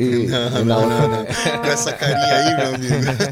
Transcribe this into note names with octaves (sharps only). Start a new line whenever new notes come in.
A4
A#3
F5